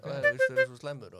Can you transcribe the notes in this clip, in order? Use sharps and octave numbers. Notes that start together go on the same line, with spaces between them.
D5
C5
C5